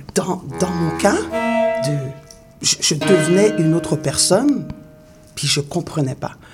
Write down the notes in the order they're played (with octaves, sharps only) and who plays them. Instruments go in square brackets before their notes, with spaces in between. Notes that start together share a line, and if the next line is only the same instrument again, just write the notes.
[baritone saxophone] E2
[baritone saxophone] A#3 [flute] E5
[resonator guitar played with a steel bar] D#3 D#4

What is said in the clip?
dans, dans mon cas, de, je, je devenais une autre personne, puis je comprenais pas.